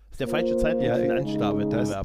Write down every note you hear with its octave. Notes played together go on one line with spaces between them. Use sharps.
A#3 F4 C5
C#3 G#3 D#4